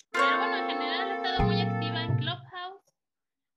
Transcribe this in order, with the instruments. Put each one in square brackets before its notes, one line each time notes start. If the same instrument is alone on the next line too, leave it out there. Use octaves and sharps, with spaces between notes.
[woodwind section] A#3 C4 A4 [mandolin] F4 C5 C#5
[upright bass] A#2 F#3 [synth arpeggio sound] G#4 G5
[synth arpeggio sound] A2 C3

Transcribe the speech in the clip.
pero bueno, en general he estado muy activa en Clubhouse